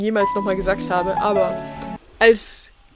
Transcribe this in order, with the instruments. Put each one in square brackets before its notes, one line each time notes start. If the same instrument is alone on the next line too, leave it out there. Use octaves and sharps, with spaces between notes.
[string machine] E3 B3 D4 [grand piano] B5
[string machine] D3 F#3 A3 C#4 [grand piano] A5
[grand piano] G#5
E5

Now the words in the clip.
jemals nochmal gesagt habe, aber als